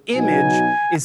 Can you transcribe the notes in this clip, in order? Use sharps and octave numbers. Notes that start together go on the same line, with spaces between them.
B2 F#3 B3 D#4 G#5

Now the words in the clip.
image is